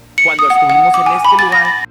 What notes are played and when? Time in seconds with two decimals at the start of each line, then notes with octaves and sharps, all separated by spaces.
0.18 C#7
0.39 D#6
0.50 F#5
0.70 F#5
0.94 D6
1.06 G#5
1.25 B5
1.39 A6
1.52 A#6
1.65 A6